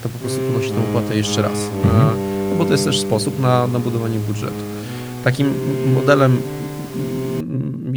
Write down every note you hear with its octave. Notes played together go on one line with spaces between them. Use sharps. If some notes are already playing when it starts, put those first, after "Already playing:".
C3
G#2
G#2
G2
G#2
G#2
B2
C3
D3
C3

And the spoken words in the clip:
to po prostu ponosi tę opłatę jeszcze raz. E, No bo to jest też sposób na, na budowanie budżetu. Takim modelem mm,